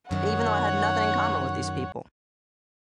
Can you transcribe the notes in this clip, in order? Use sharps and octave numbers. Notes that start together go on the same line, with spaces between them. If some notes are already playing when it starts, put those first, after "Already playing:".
F#2 D#3 C#5 F#5